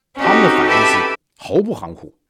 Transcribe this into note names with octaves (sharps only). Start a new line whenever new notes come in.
C4 C#4 D#4 F#4 G4 A4
G4 A4 B4 E5 A5 B5